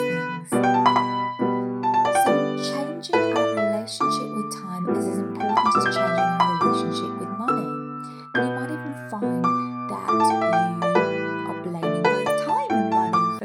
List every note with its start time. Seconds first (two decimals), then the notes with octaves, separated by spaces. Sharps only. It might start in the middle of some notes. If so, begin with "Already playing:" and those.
Already playing: D3 B3 B4
0.52 B2 G3 B3 D5
0.63 G5
0.74 A5
0.86 B5
0.96 B5
1.39 B2 G3 B3
1.83 A5
1.94 A5
2.05 D5
2.15 G5
2.26 D3 G3 B3 D5
3.13 A2 A3 B4
3.36 D5
3.57 E5
4.00 D3 A3 D6
4.87 A2 G3 B3
5.40 G5
5.49 A5
5.57 B5
5.66 D6
5.75 B2 G3 B3 E6
5.86 G6
5.96 E5
6.07 E5
6.18 G5
6.40 B5
6.60 A2 G3 B3 D6
7.48 D3 B3 E6
8.34 B2 B3 G6
9.22 B2 B3
9.44 D6
10.08 A2 A3 D6
10.20 A5
10.30 G5
10.41 E5
10.53 G5
10.82 D5
10.95 A2 E3 G3 B4
11.82 D3 A3 D5
12.05 B4
12.26 D5
12.49 A5
12.70 A2 A3 G5
12.92 A5
13.13 D6